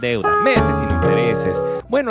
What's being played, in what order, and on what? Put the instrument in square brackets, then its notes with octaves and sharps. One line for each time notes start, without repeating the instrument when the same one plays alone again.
[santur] G#4
[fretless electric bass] D#2 D3 A3 [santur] C#4 D6
[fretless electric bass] E2
[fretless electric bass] C#3 F3 [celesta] A#4 D5
[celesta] B4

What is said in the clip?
deuda, meses sin intereses. Bueno,